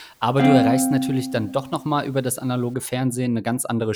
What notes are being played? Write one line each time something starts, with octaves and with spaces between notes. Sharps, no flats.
C4 F5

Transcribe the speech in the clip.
Aber du erreichst natürlich dann doch noch mal über das analoge Fernsehen eine ganz andere